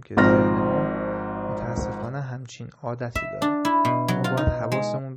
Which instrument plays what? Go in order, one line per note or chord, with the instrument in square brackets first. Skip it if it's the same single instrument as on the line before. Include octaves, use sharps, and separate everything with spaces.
[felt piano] G#1 G#2 F3 C4 F6 A#6
[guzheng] E5
D4
E4
B2
F#3
F4
D#4
G#3